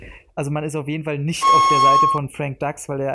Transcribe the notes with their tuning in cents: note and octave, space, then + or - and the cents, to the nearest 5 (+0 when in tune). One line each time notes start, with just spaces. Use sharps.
C#6 -30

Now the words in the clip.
also man ist auf jeden Fall nicht auf der Seite von Frank Dux, weil er